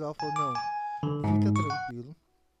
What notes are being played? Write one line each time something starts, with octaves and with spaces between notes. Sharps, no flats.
G#5
D6
G#5
D3
G#2
C#6
F#5